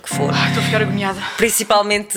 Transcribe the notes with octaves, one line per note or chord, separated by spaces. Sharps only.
G#2 C#3 F3 G3 B3 F4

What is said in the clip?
que for. Ah, Estou a ficar agoniada. Principalmente